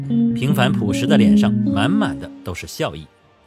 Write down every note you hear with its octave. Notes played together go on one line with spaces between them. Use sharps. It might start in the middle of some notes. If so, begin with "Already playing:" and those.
Already playing: C#3
A#3
B2
G3
A#2
C#4
G#3
G#3
A#2
C#4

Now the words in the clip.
平凡朴实的脸上满满的都是笑意。